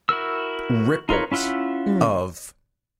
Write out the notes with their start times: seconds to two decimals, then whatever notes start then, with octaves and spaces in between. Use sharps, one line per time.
0.09 E4 F#4 A#4 E6
1.09 D#4 F4 A#4 B4 C#5
1.32 C#4 E4 F4 E5 F#5